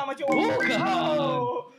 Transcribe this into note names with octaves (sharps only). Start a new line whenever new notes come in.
D#2 G5 C6 C#7
E2 G6 B6 C7